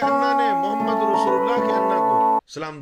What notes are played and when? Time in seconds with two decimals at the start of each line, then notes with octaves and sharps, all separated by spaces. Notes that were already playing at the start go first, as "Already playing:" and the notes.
0.02 C#4
0.80 A3
1.14 A#5
1.27 B4
1.56 A3
1.69 A5